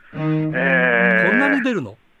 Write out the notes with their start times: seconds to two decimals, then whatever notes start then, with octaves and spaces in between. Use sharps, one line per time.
0.14 D#3
0.53 F3
0.93 F#3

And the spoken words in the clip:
えー、こんなに出るの？